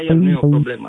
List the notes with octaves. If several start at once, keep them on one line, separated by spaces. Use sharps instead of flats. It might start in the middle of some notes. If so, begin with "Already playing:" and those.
E3
F#3
E3
D3